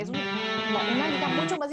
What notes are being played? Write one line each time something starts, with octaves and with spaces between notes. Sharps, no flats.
G3
A3
A3
G#3
G3
F#3
E3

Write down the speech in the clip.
es una liga mucho más